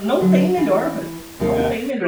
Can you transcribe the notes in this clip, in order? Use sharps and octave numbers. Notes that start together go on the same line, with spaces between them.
D3 F#3 G#3
E3
D#2 C3 G#3 A4 F5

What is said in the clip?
Não tem melhor, velho. Não É. tem melhor.